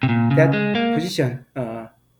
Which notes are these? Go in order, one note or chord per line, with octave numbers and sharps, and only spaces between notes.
C3
A#2
C#3
G#3
A#3